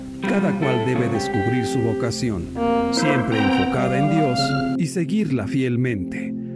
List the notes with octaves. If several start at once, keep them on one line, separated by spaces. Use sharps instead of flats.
G3 F4
E4 A4
G#2 C#3 F#3
G4
G4
A#3
E4 C5
B3 C4 G5 A#5
G3 F5
C#3 F6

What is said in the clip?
Cada cual debe descubrir su vocación, siempre enfocada en Dios, y seguirla fielmente.